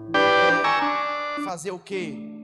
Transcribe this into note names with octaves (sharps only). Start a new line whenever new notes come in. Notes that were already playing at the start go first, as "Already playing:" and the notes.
D4 G4 B4 D5 G5
G#5 A#5 C#6 E6
D4